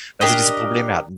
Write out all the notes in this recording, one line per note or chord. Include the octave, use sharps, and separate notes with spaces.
D4 G4 A#4 D#5